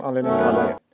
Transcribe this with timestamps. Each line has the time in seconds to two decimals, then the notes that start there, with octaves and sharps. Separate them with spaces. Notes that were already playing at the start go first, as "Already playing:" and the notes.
0.22 F#2 D#3 F#3 A3 C#4 A4
0.37 B3 B4
0.54 B3 B4